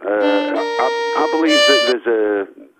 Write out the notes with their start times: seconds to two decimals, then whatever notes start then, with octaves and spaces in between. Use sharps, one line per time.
0.21 D4
0.57 A#4
1.48 D5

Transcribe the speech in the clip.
Uh, I, I believe that there's a